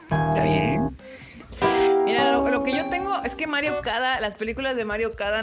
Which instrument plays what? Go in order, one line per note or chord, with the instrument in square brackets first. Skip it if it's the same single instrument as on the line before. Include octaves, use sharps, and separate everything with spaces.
[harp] D#1 G#5
[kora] B3 E4 [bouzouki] G4 A#4 F5
[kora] C#4
[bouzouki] G5
D4 F#4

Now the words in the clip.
Está bien. Mira, lo, lo que yo tengo es que Mario Kada, las películas de Mario Kada